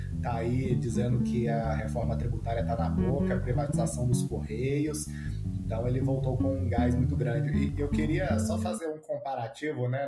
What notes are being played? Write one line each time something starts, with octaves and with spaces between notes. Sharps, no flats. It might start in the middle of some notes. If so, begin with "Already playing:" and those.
Already playing: F#1
E2
E2
F#1
G#3
D3 A3
D2
G#3
D2 G#3
A3
D2
D3
D2
D2
D2
F#1
F#1
E2
E2
F#1 F#3
E3
F#1 F#3
F#1
D3
D3
D2 E3
D2
C#3 F#3
D2
D2
C#3
D2
D2
G#1
F#2
G#1
G#1
C#3 C#4
G#1
F#2 C#4
F#2
E2 B3
D3
D3
D3
E2 G#3
F#1
F#1 A3
D3
F#2 A3
F#2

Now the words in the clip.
tá aí dizendo que a reforma tributária está na boca, a privatização dos Correios. Então ele voltou com um gás muito grande. E eu queria só fazer um comparativo, né?